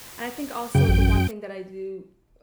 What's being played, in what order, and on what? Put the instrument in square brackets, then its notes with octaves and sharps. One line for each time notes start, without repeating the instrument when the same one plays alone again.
[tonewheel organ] F#2 G5 [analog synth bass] C#3
[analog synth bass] A1